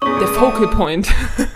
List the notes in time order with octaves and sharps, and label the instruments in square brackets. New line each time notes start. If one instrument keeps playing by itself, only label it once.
[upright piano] E2 C#4 [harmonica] D4 D#6 [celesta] C#6 B6
[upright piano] C#2
[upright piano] A3 [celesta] A5 C#6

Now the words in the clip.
der Focal Point.